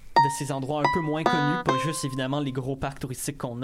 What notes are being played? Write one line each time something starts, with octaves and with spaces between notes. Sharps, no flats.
A#5
B5
B3
C5